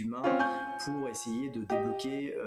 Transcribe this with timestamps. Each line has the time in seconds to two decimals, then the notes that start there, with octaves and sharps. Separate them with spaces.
0.24 C4 C#4 F4
0.39 G#5 C#6 G6
1.70 G4 D#5